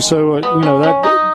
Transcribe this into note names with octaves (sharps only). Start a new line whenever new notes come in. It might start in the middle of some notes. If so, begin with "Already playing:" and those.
Already playing: D#3 G#3
B3
C#4
C#4
D#4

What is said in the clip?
So uh, you know that